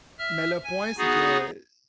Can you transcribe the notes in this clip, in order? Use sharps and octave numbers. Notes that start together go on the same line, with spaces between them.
E5 F6
G#5
B3 D#4 F#4 G#4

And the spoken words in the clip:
Mais le point, c'est que